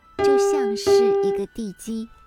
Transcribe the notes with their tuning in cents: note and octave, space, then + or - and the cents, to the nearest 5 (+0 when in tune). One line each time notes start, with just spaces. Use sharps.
G4 +30
G4 +20